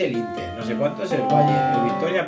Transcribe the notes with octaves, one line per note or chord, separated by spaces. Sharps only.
F4
D#5
A3
C4
D3
C3
C#4
G3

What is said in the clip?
el Inter, no sé cuántos el Bayern, el Victoria